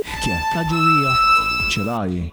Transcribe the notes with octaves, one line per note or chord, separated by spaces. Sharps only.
A5
E6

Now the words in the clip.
Chi è? La giuria. Ce l'hai?